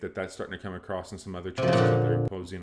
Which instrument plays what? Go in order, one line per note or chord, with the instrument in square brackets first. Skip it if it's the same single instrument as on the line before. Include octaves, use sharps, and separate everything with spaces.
[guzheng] C3
F3
C#3
A#2
D3